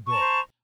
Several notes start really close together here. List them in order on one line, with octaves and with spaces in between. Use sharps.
C#6 A5 A#5 C5